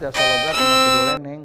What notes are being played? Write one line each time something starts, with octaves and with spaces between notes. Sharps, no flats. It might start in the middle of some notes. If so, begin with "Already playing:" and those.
D#5 G5
C4 E6